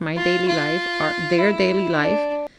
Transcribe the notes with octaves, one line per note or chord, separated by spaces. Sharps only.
F4
F4
E4
D4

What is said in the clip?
my daily life, or their daily life